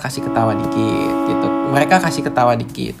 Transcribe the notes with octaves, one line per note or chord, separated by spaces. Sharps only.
C#4 E4